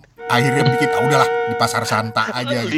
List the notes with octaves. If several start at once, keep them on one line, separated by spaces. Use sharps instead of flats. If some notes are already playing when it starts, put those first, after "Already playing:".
A#4 F#5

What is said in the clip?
akhirnya bikin ah udahlah di pasar Santa aja gitu.